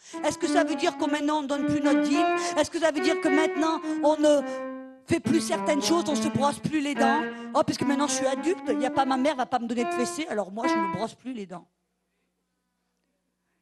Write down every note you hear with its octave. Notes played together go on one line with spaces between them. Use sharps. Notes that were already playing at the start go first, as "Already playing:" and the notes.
E4
D4
C#4
D4
D4
D4
F4
F#4
F#4
F4
D#4
D4
C4
A3
G3
G#3
A3
A#3
B3
C4
C#4
D4
E4
F4
E4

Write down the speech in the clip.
Est-ce que ça veut dire que maintenant on donne plus notre dîme? Est-ce que ça veut dire que maintenant on ne fait plus certaines choses, on se brosse plus les dents. Oh, parce que maintenant je suis adulte, il n'y a pas ma mère va pas me donner de fessée, alors moi je me brosse plus les dents.